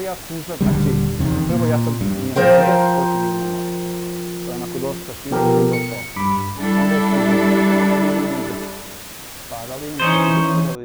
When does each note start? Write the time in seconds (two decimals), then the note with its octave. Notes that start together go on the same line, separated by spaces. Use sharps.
0.61 D#1 A#1 D3 G3
1.19 E2 C3 D#3
1.49 A#2
2.01 G2
2.36 F3 A#4 C5 G5
5.31 B2 F3 B3 G4 A4 A#4
5.73 C#7
6.16 G2 B5 D6
6.59 G3 D4 E4 A4
10.00 E3 C#4 D#4 C5